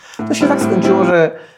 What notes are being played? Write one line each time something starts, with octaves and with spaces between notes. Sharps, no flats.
A2
G3 C4 E4
A2
G3 C4 E4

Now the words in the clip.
To się tak skończyło, że